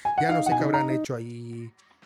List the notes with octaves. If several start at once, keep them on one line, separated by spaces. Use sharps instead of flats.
G#5
F#5
D#4 F5
F#5
G#5
D#4
A#5
D#4